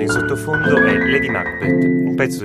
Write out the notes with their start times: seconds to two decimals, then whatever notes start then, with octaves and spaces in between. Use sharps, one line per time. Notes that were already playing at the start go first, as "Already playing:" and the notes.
Already playing: A2 F#3 A3 D4
0.09 F6
0.16 F#6
0.53 F#6
0.64 A#2 F3 A3 C4 G6
0.77 G#6
0.88 A#6
1.01 B6
1.13 B6
1.29 A#6
1.46 A#6
1.62 D2 C3 F3 A3 C4 B6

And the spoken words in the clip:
in sottofondo è Lady Macbeth, un pezzo